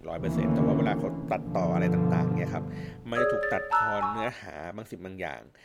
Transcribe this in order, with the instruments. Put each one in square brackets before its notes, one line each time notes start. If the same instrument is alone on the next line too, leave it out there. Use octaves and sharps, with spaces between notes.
[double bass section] D2 C3 D#3 E3 A#3 C#4
G2 B2 D3 F3
[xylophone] G#4 C#5 D5 D#6 E6 G#6
A6
A5 A#5 E6 F#6
G#5 C#6 E6